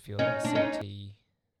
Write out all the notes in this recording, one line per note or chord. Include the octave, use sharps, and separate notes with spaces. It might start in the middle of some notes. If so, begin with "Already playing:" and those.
C#4 D#4
D4
C#4 D#4